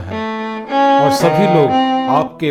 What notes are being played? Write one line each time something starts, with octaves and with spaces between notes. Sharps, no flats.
A3
C#4
D#3
C4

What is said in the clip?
है और सभी लोग आपके